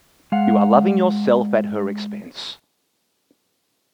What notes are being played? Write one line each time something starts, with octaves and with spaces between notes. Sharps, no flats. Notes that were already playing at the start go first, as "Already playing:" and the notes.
G#3 F5 F#5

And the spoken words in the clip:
You are loving yourself at her expense.